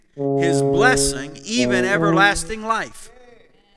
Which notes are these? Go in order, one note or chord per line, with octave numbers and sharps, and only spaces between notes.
C#3
B2
E3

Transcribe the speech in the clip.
his blessing, even everlasting life.